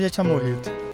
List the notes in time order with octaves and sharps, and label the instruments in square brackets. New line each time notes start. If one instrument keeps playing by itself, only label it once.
[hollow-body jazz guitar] B2 [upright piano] B4
[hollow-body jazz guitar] G#3 D#4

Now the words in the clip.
já tinha morrido.